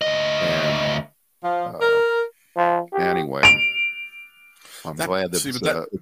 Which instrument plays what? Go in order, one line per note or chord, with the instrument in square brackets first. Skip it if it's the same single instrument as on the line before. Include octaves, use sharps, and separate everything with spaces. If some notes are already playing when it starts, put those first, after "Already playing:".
[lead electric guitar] D2 D#5
[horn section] F3
A#4
[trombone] F3
G4
[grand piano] D7 F7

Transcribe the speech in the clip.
And uh, anyway, I'm I'm that, glad that, see, that uh,